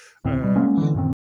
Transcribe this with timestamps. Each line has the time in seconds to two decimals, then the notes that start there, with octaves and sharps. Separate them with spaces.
0.25 D2 A2 C4
0.44 G3
0.56 G#3 A#3 B3 C#4
0.77 D3 E3
0.95 F#2 A#2 D#3 C4